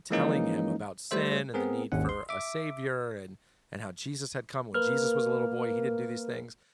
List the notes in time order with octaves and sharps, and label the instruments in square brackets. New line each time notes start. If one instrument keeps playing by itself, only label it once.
[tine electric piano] E3 F3 G#3 A#3 C#4 D#4
G3 A3 C5 E5
B3 C4 G#4 A#4
G#1 D#2 C#4 F#5
C6
E5 D6
[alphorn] A#3 [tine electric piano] A#4 B4 F6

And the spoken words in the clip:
telling him about sin and the need for a savior, and and how Jesus had come when Jesus was a little boy. He didn't do these things,